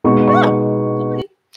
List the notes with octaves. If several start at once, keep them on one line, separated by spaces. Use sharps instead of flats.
B2 G#3 B3 D#4 C#6
C#6